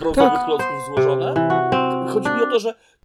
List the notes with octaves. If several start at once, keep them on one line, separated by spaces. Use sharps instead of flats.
B3
C5
C3
E3
F#4
C4
D4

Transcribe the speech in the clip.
brązowych tak. klocków złożone? Chodzi mi o to, że